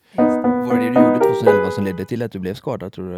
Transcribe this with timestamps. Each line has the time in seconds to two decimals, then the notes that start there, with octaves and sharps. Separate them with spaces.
0.18 B3 D#4
0.44 B3
0.70 B3
0.96 B3 D#4
1.20 G4 A#4
1.46 G#4 B4